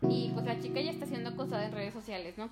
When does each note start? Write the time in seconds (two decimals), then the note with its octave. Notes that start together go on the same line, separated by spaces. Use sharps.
0.02 C3 D#3 F#3 A#3 E4 F#4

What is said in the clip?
Y pues la chica ya está siendo acosada en redes sociales, ¿no?